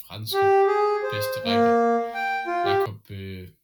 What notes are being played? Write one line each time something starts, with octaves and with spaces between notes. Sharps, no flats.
G4
G#4
C5
A#3
G5
F4
G4